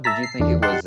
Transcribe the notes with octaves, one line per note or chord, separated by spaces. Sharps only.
E5 A5 A#5 B6
C7
E2 D3 D4
D#4 G4 F#5 A5 C6